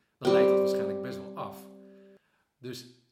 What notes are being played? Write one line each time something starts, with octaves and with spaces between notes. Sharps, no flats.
G3 C4